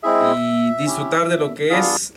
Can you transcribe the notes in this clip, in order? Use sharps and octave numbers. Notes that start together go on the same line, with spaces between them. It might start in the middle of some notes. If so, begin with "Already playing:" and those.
G#3 C4 E4 G#4 E5
C#4 E4 G4
B3 D4 F4 G#4 F5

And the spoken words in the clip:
y disfrutar de lo que es